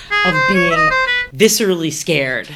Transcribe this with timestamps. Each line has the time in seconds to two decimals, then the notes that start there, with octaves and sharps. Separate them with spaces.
0.11 G#4
0.33 C5
0.54 C#5
0.71 E5
0.75 D#5
0.91 C5
1.07 B4